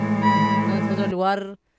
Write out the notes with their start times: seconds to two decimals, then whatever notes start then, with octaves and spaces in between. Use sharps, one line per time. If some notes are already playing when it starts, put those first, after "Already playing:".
Already playing: A2 E3 G#3
0.23 B5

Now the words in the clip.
es, ¿no? Es otro lugar,